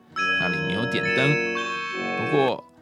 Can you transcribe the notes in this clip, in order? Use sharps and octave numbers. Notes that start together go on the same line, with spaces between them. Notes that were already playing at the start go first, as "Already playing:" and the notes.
F#2 A#2 E6 G#6 D#7
A6 C#7 E7
C#6 G6 G7
F#1 F#4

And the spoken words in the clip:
那里没有点灯。不过